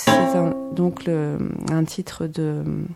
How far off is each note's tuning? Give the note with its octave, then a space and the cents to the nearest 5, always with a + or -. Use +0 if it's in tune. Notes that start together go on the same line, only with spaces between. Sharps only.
C4 +35 E4 +25 C#5 +0